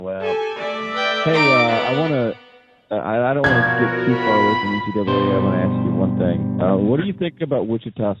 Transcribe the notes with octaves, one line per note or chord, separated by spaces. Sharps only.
G4 A4 G#5
A3 D5 E5
B4 G5
D#4 D6
B3
B2 F3 D4 F#4 A#4 G#6
B5
G2 B2 G3 C5